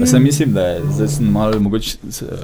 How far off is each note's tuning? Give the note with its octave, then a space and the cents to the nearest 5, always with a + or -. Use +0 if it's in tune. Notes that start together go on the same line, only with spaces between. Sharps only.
D3 +0
D3 -30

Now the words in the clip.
Jaz mm. mislim, da je, zdaj sem malo mogoče s-